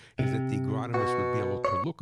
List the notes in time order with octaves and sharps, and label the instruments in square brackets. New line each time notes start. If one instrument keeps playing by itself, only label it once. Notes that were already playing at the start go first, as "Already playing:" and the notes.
[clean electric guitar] C3
[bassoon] B2 [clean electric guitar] F#4
[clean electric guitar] C#5